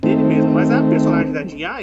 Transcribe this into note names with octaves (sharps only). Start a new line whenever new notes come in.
D#3 A3 C4